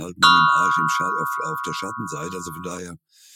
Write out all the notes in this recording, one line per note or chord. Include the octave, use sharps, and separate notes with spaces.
B5 C#6 D#6 F6 F#6